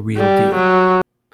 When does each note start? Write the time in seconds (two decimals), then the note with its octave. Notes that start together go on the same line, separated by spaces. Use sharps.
0.17 G3
0.55 F#3